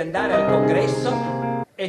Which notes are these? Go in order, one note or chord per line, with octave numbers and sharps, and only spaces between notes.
C2 A#4
G3 D#5
C3 G#4
D#3 G#4
C3
C3
A#3
C3
A#3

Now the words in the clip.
andare al congresso, è